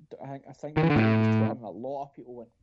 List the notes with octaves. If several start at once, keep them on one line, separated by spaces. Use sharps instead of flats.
D#3
E3
D3
A2